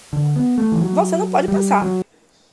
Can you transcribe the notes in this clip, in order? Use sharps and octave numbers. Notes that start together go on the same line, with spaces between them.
D3
B3
A3
E3
F#3
G3
F#3